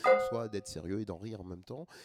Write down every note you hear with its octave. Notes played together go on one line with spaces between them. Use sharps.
C5 F#5 D#6